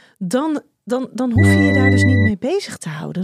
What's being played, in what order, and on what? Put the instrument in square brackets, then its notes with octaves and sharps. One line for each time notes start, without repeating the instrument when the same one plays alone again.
[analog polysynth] G2 B6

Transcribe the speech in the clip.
dan, dan, dan hoef je je daar dus niet mee bezig te houden.